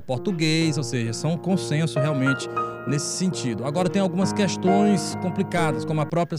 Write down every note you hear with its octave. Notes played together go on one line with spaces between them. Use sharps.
F3
A#2
F3
A#2
F3 D#5
F6
A#2
D#6
F3
A#2
D#3
G#2
D#3 F5
G#2
D#3